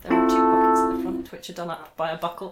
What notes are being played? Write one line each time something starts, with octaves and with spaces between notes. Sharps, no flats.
A3 C4 E4 F4 A4